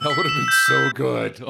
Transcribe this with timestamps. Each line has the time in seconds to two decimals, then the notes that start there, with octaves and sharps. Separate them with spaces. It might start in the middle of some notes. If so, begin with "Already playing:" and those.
Already playing: E6
0.10 B6
0.29 E7
0.48 G6
0.66 E6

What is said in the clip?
That would have been so good.